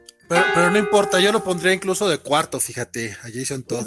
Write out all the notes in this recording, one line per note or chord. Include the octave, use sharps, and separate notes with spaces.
G4 G#4 F#5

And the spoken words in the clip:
Pero, pero no importa, yo lo pondría incluso de cuarto, fíjate, a Jason Todd.